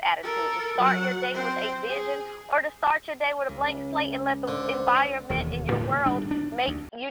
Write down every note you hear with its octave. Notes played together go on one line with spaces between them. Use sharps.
A4 A#4
F#3 F#5
C4 C5
G#4
C#2
D3 C5
E1 D#2
A2 D3 D#3 G#3
G1 G3 D4
D4
D2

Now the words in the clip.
attitude, to start your day with a vision or to start your day with a blank slate and let the environment in your world make you